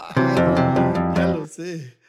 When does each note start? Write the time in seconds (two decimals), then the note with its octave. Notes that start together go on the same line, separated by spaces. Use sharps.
0.16 C3 E3 F#3
0.37 F2
0.46 E3 F#3
0.57 C3
0.76 F2 F3 G3
0.95 F2
1.16 F2